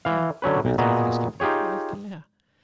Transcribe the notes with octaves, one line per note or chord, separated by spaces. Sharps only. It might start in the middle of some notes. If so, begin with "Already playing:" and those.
E3 F5
D3 F#3 C#4 B4
B1
A#2 B3 F#4 G#4 D#5 A#5
D#4 F4 G4 G#4 C#5